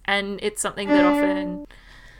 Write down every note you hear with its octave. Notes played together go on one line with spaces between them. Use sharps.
D4